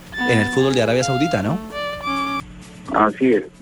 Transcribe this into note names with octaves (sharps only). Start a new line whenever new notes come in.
B3 A6
G#4
F5
A3
D5
C#4 D6